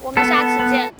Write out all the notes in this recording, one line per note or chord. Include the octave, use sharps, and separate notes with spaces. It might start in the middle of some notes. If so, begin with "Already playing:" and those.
B3 A4
B3
B3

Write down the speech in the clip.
我们下次见。